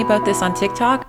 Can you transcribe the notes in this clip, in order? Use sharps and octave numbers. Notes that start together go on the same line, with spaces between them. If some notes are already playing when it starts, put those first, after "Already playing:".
Already playing: B2 B5
E4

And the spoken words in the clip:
about this on TikTok,